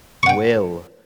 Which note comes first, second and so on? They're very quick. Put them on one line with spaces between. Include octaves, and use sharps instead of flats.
C#6 F#5 G5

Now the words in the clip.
will